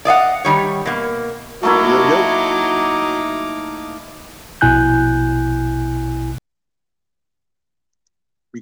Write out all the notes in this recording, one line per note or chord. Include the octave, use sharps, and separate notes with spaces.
D5 D#5 F5 F#5
D#3 G3 C#5
B2 A#3
F#3 A3 A#3 D#4 E4 D6
A#1 B2 E4 G#5 F#6 G6